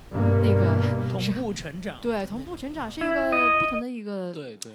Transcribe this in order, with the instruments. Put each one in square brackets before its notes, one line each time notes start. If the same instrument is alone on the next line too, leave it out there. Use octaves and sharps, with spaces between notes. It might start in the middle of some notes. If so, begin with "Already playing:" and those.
[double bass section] G2 B2 A#3
[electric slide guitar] E4
D#5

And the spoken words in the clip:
那个同步成长，对同步成长是一个不同的一个对对。